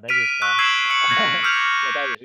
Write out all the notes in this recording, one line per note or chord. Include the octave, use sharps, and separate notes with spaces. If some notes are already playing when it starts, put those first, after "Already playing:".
F6 B6 D7 D#7 F7
C#6 E6 F#6
E6 G#6 C7 D#7 E7 F#7
E6 C#7 F#7
G#6 A#6 F#7
D6 E6 F6 G6 F7